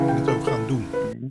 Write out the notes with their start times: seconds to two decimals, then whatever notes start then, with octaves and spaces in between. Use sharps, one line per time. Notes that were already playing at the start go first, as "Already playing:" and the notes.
Already playing: C#2 C#3 E3
0.08 G5
0.28 A4
0.47 A4
0.93 B4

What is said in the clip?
En het ook gaan doen, mm.